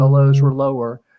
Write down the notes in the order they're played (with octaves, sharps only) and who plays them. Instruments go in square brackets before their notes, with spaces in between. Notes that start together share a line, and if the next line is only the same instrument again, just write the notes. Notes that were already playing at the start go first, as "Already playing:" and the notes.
Already playing: [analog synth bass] C#3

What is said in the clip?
the lows were lower